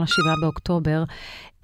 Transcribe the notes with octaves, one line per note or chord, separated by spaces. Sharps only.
F6
D#6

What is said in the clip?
ל-7 באוקטובר.